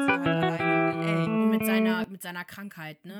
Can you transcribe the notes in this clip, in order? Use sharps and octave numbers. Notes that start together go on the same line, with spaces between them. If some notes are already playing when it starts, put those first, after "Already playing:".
Already playing: C#4
G4 B4
E3 E4
F#4
E3 E4 G4
E3
A3
A3